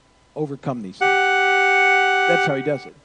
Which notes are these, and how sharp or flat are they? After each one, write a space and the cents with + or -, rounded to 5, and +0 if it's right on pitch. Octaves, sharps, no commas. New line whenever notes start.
G4 +0 F#5 +5